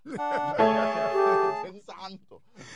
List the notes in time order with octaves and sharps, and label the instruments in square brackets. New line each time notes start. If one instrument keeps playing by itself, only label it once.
[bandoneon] D4 F#5
[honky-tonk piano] A3 C#5 E5 [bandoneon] G#4 A5
[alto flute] G4